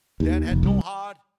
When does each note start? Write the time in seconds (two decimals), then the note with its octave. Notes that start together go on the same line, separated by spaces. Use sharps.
0.20 D#2
0.52 F1
0.63 C2